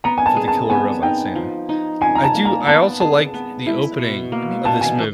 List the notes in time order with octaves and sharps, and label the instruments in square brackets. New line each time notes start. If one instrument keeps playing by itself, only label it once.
[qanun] B3 [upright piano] A#5
[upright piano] G#5
A5
[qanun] G#4
[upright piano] A5
[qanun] B3 [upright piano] G#5
[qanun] D#4 [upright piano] G5
[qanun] F3
D#4
[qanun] F3 [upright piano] G#5
[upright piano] A#5
A5
[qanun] A#3
[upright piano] A#5
[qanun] B3 [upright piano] A5
[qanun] G#4 [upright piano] A5
[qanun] B3
E4
B2
A#3
[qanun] B2 [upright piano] A5
[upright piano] G#5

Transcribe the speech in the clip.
for the killer robot Santa. I do. I also like the opening me of this movie.